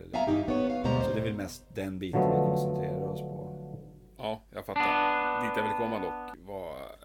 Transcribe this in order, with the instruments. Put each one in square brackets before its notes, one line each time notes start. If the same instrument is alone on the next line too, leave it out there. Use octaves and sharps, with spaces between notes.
[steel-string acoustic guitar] B3 E5 F5 G#5 A#5
G2 E3 D#4 G4
B3 C#5
F5
D2 B2 G3 G#3 C5 A#5
C5
[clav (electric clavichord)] D3 F3 F#3 A3 B3
[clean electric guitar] B3 D4